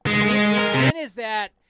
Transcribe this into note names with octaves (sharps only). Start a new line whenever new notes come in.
G#3
G#3
A#4
C3